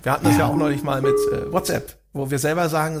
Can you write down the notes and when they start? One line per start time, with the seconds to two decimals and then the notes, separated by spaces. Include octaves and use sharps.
0.25 D4
0.56 E4
1.04 G#4